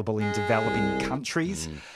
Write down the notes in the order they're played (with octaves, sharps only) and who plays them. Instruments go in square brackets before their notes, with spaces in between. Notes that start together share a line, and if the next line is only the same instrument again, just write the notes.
[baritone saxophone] G#3
[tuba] C2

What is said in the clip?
in developing countries.